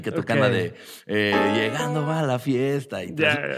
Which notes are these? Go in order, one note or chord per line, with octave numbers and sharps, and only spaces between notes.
C#4 D#4 G#4 A4 G#5
B3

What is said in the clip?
que tocan Ok. la de eh, Llegando va la fiesta y tres,